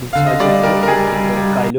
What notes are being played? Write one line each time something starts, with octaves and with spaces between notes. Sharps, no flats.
D3 F5
D#5
G3 D5
G3 A#4
A#4
G3 G#4
G3
G3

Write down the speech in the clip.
yükselecekti. Ve Kylie